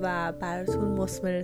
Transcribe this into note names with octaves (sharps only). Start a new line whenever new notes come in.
E2 C3 E3 A4